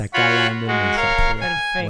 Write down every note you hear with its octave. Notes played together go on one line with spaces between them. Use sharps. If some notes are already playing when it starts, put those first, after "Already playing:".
F4 F#4 C#5 B5
G#3 F#4
A#4 C#5 F5
G#5